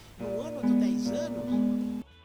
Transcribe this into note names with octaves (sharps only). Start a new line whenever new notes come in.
A#2
G#3 B3
A#2
G#3 B3